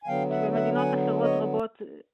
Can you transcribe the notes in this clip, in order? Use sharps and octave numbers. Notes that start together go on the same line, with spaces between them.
G#5
D3 F#3 B3 F5 G5
E5 F#5
E5 F#5
F#5 G#5
C#5 D#5